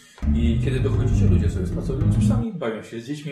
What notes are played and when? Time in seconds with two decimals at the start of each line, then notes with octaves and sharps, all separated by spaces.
0.22 D2
0.45 B2
0.63 F#1
0.77 A1
0.94 C#3
1.12 G2
1.27 E2
1.57 F3
1.72 D#3
1.85 B1
2.01 G#2
2.14 A#2